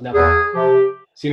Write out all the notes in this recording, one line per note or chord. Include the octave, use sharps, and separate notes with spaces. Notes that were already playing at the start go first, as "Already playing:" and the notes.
E2 G#4
C3 F3 G4